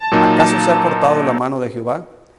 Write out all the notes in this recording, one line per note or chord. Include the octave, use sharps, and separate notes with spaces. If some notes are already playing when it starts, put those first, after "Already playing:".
Already playing: A5
A#2 F#3 A#3 D#4
A5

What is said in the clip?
¿acaso se ha cortado la mano de Jehová?